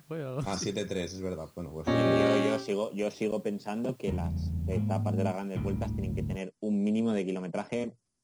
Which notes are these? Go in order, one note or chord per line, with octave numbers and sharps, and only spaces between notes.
A#2 C#4 G4 D#5
F#1 E2 F#3 G3
G#2 G#3 A#3
G1 D2 A2 D3